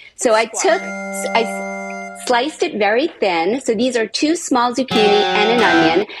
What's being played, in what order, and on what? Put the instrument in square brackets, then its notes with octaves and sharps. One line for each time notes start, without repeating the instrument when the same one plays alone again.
[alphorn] G3 [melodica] F5
[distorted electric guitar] F#3 [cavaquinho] G4 G#4
[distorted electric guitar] E4 F#5 [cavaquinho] E5 G5